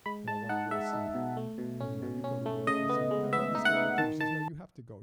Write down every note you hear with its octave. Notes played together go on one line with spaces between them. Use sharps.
G#3 B5
G#3 A5
D#4 F#5
G#3 E5
D#4
B2
A3
B2
C#4
B2
C#4
A3
C#3 D#5
B3
G#3
B3 E5
D#4
F#5
B3
D#3 A5
D#3 A5